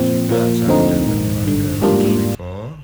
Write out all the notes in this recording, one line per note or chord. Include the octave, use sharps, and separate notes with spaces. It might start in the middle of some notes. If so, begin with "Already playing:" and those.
Already playing: A#2 F3 C4
A#2 F3 A#3
D2 D3 F3 C4 D#4
A#1 G#2 D#3
G#1 G2 D3
G#2 G3 A#3 D4 F4